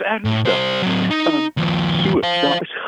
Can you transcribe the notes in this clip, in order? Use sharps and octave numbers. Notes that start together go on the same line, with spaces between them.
A2
G3 C5
F#3 C4
D#4
D#2 F3
C5 F5